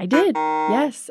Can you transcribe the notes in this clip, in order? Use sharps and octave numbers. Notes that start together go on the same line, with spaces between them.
E3
D#3